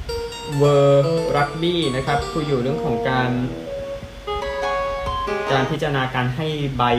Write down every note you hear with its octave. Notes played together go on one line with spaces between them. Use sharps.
A#4
A#5
A5
E5
E3
A4
D6
C#6
A#3
G4
A#3
E2
C#5
G#4
C#5 B5
F#5 G#5 C#6
C6
G#3 G4
D#4 A#4 D#5